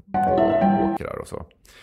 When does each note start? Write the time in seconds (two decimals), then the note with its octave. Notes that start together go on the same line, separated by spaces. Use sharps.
0.14 G3 F#5
0.27 C#5
0.38 E4 E5
0.50 E5
0.61 G3 G5